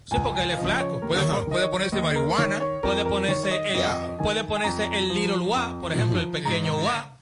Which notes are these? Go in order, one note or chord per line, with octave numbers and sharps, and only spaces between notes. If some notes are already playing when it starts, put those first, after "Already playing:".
C#2 G#5
G#5
F5
C#3 F3 D#5
C#5
D#2 A#4
C#5
A#4
D#3 D#5
C#5
D#2 D#5
A#4
D#3 C#5
C#5
F2 A#4
A#4
D#3 C#5
C#5
D#5
F2 D#5
D#3 G#5
G#5
F2 A#5
F3
F2
F3
G#2 A#5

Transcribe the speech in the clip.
sí, porque él es flaco. Puede, po- puede ponerse marihuana. Puede ponerse el, puede ponerse el Little Wa, por ejemplo, el pequeño Sí, Wa.